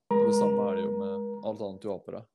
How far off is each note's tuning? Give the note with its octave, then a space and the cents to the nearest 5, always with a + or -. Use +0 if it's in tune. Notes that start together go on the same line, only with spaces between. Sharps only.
G#3 +0 A#4 +45 A#5 +10